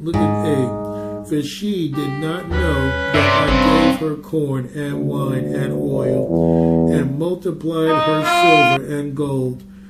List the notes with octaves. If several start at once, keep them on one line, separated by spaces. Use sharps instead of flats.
G#2
G4
D#2 C#4 B4
G2 C3 D5 E5
G#1 G2 C4
D2
G#1
E2
D#4
F4